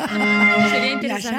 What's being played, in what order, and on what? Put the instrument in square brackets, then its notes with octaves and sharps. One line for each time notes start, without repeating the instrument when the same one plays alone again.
[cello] G#3 F5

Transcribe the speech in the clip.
Sería interesante.